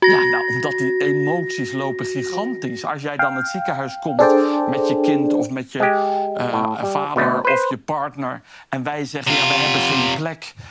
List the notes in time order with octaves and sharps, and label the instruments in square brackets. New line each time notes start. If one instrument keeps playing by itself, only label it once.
[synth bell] F#4 A#6
[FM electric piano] F5 G5
D4 G#4 A4 C5 D5 G5
[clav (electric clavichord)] G#3 G4
A2
G3
B2 D3 A3
B4 C5
[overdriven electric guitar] C3 F4